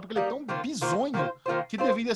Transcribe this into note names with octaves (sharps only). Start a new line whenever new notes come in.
G3 A#3 D#4
D#3 A#3 F4 C5
D#3 A#3 F4 C5
D#3 A#3 F4 C5
D#3 A#3 F4 C5
C4 F4 C5